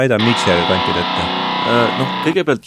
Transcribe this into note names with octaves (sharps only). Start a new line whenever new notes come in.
F#2 B2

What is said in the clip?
heidab Nietzsche Kantile ette? Äh, noh, kõigepealt